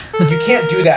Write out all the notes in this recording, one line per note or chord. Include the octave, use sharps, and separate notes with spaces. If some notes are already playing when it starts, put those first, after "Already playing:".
A4
A#4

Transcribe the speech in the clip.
You can't do that.